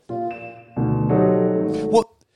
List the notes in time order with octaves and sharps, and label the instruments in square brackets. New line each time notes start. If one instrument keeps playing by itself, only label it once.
[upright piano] A#2 F4
E7
D2 B2 D#3
F#3 D#4 G4 A4 C5 C#5
G#1 A3